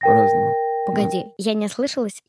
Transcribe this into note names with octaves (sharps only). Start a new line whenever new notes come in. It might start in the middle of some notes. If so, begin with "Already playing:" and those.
A#4 G5 A#6